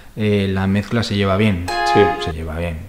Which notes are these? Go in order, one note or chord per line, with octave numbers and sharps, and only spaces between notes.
F4 G#4 G#5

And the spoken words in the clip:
eh, la mezcla se lleva bien. Sí, Se lleva bien.